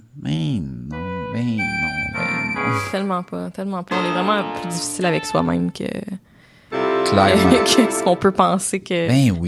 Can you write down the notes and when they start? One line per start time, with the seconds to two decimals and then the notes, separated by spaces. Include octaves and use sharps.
0.92 B4
1.58 G5 D7
2.14 F3 A3 A#4 D7
2.55 C#4 G#4 B4
3.91 A#2 D4 A4 A#4 C5 D#5
5.03 A4
6.72 C3 G3 E4 F4 A4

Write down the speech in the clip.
ben non, ben non, ben non. Tellement pas, tellement pas. On est vraiment plus difficile avec soi-même que, Clairement. que ce qu'on peut penser que Ben oui.